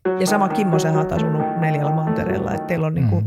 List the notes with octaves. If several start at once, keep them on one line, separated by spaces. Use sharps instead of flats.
F#3
D#3
D#3
F#3
F#3
A3
D#3
D#3
D#3
A3
F#3
D#3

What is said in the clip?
Ja sama Kimmo, sä oot asunut neljällä mantereella. Että teillä on, niin kuin, mm.